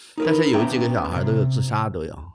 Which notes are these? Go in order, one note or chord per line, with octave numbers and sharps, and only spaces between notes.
D#4 A#4 B4
B3 C#4 D4 E5 G5 A#5
B1 C3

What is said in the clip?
但是有几个小孩都有自杀，都有，